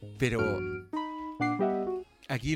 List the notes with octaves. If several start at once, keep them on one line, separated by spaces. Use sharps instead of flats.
G#2
A#1 E2 G2 F#4 F6 D7
D#4 B5
A#2 D4 F#5 D6 C7
G3 B3 G4 D#5 E5 F#5
F#4